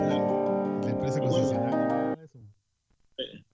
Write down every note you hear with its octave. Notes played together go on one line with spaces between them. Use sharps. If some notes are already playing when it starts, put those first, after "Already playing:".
Already playing: A#2 G3 C4 C5 D#5
D3
G3
G3
D3
C4
G3
G3
C4
A#2
D#4
A#3